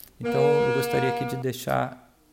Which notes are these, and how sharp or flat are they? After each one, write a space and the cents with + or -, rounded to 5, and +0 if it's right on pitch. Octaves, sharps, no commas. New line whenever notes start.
A#3 +35